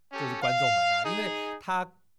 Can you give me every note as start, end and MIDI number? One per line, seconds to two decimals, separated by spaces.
0.12 0.42 61
0.12 0.42 67
0.12 0.42 69
0.12 0.42 73
0.43 1.03 77
1.05 1.57 63
1.05 1.57 68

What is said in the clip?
就是观众们啊，因为他。